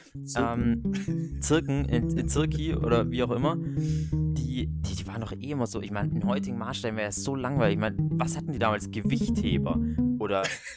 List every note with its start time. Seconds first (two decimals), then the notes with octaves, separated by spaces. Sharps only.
0.15 C#3
0.37 E2
0.60 C#2 A#3
0.84 C#3 G3
1.08 C#3 E3
1.31 C#2
1.54 C#3
1.78 C#2
1.93 D#3
2.02 C#2 E3
2.24 C#2
2.36 D#3
2.48 C#2
2.71 C#2 E3
2.82 D#3
2.91 B2 E3
3.19 B2
3.41 C#3 E3
3.66 C#3
3.77 D#3
3.88 D#2
4.12 D#2 D#3
4.36 C#3
4.60 D#2
4.83 G2
5.05 G2
5.30 G2
5.52 G2
5.76 G2
5.99 G2 D#3
6.12 E3
6.23 G2 G3
6.46 G2
6.71 G2
6.93 G2
7.17 G2
7.41 G2
7.56 D#3
7.64 G2 E3
7.87 G2
7.99 D#3
8.10 G2 E3
8.35 G2
8.57 G2
8.81 G2
9.04 C#3 G#3
9.12 A#3
9.21 G#3
9.28 D#2 A#3
9.37 G#3
9.44 A#3
9.50 C#3 G#3
9.70 B3
9.74 D#2 A#3
9.97 C#3 B3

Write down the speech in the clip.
Zirken, ähm, Zirken in, in Zirki oder wie auch immer, die, die, die waren doch eh immer so, ich meine, in heutigen Maßstäben wäre es so langweilig. Ich meine, was hatten die damals? Gewichtheber oder